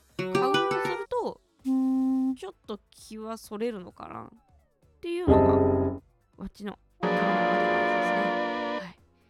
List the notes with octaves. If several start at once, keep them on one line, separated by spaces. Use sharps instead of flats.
F#3
G4
B4
A4
A#4
C4
F#1 G3 C4 G#4 D#5 A5
F3 F#3 A#3 D4 F4 G#4 B4 D5